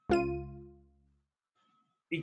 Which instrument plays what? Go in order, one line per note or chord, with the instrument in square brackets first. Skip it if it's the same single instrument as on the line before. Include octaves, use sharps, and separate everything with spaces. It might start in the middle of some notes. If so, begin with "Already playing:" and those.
[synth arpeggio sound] C#2 F4 D#7